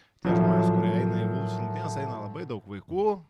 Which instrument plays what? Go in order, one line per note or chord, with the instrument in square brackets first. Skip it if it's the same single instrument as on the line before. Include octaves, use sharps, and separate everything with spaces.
[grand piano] A2 D#3 F3 F#3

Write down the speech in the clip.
tie žmonės, kurie eina į Vulfs rungtynės, eina labai daug vaikų,